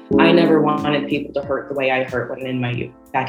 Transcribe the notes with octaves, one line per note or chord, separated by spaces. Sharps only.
G#3 C#4 E4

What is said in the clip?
I never wanted people to hurt the way I hurt when in my youth, back